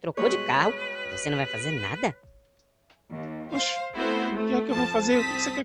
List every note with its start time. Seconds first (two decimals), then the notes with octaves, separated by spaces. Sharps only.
0.17 B2 G3 G#3 B4 C#5
3.11 D#2
3.50 C5 F5
3.96 A3 B3 C4 E4 F#4 C5
4.33 A3
4.71 F2 F3 A5
5.11 C2 C4 A5 D#6 B6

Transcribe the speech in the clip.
trocou de carro e você não vai fazer nada? Oxe, e o que é que eu vou fazer? O que, que você quer